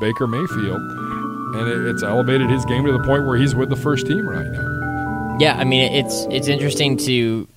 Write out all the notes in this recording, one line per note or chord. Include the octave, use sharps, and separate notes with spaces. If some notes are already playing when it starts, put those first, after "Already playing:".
B5
C#6
D6
E6
B1 F#6
B2 E6
A3 D6
C#6
C#4 C#6
D6
B2 E6
F#6
F#3 G6
F#6
A3 F#6
C#4 E6
A5
E1 B5
D2 B5
C#3 F#6
E6
F#6
E3
C#2
B2
G3 F#6
B3 F#6
G6
E1 G6
D2 F#6
E6
F#6
D3 G5
A3 B5
B2 B5
F#3 G5
A3
D5
E4 C#5
B4
G1 A4
A4
G2
B4
D3 A4